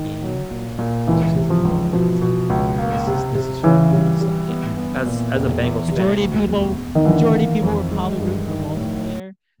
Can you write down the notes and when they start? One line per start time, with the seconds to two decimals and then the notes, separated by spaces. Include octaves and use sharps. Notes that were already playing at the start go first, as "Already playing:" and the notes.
Already playing: D#3
0.22 F#3
0.51 A#2
0.78 A#2
1.07 C#2 E3
1.36 C3
1.50 F3
1.65 C#2
1.93 B2 F3
2.21 B2
2.50 C#2
2.78 A#3
3.07 C3
3.35 C3
3.63 C#3 E3
3.92 G3
4.21 G3
4.49 B3
4.77 B3
5.06 A#2
5.35 E1
5.63 E2
5.92 C3
6.20 D2
6.48 E1
6.77 E1
6.95 D#3
7.05 D3 E3
7.34 A#3
7.62 F2
7.91 G#3
8.19 G2
8.48 D#3
8.77 A2